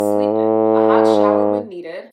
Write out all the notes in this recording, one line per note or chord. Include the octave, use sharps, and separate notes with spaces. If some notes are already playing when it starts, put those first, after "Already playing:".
Already playing: G#2
A2
G#2